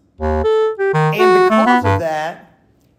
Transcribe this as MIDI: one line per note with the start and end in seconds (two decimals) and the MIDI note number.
0.21 0.39 39
0.44 0.69 69
0.79 0.89 67
0.94 1.10 51
1.19 1.45 66
1.50 1.63 57
1.66 1.78 59
1.83 1.95 43